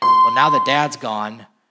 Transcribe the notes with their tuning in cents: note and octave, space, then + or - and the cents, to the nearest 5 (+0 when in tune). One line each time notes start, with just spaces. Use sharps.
C6 -20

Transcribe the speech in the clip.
Well, now that dad's gone,